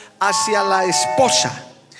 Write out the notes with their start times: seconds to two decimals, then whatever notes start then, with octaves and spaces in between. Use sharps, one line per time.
0.23 A5 C#6
0.87 D#5 F#5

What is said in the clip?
hacia la esposa.